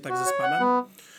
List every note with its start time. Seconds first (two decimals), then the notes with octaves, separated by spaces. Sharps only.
0.10 F#4
0.26 C#5
0.43 F#5
0.60 B3